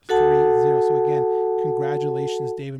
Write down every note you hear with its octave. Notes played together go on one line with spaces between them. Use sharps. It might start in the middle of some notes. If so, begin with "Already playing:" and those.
F#4 A4 F#5 A5